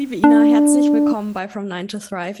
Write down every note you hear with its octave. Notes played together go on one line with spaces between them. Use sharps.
D4